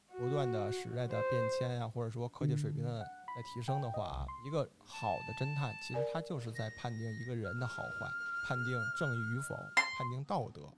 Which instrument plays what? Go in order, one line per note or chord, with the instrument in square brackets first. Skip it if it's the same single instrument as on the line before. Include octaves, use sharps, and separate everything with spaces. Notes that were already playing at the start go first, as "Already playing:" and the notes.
[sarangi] F#4
C5
[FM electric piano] D3
F#5
B5
G5
D#5
C2
C6
[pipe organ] A5
[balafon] A#4 D5 G#5
[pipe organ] A#6
[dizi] F6
[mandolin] C6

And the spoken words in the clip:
不断的时代的变迁啊，或者说科技水平的在提升的话，一个好的侦探其实他就是在判定一个人的好坏，判定正义与否，判定道德，